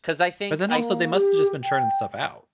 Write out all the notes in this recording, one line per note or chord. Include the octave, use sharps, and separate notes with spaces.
A#3
G4
G5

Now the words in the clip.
because I think. But then I- also they must have just been churning stuff out.